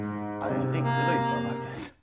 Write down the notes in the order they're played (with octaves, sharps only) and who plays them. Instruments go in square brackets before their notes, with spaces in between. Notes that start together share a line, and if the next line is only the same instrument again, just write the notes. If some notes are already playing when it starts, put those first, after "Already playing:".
Already playing: [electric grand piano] G#2
C3
[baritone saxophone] A#3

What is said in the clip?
Ja, det är en riktig rysare faktiskt.